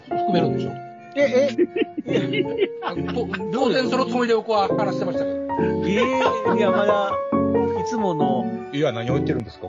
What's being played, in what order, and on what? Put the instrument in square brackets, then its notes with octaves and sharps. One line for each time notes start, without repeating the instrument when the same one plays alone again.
[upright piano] F4 F5
C3 F#3 A3
A#2 A3
C3 D#3 F#3 C#4 C#5
A4
A#4
F2 C#3 F3
A4
A#4
A#2 F3 A3
A4
A#4
C3 D#3 F#3 C4 C5
C#4 C#5
A#5
F2 D#3 F#3 A3 A4 A5
C6
A#5
C5 C6
A#2 F#3 A3 A#4 A#5
C#5 C#6
C5 C6
C#5 C#6
F#2 C#3 A3 C#5 C#6
A#4 A#5
A4 A5
A4 A5
A#2 F#3 A3 F#4 F#5
F2 C3 D#3 F#3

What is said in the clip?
含めるんでしょ？え、え、当然そのつもりで僕は話してましたけどね。ええいや、まだ、いつものいや、何を言ってるんですか？